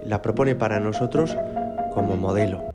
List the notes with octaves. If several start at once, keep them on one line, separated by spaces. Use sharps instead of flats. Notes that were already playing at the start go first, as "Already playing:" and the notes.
Already playing: A4 D#5
A#2 F3
E5
F5
A#2 F#3 E5
D#5
E5
F5
F5
A2 F3 F5
E5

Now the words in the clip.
la propone para nosotros como modelo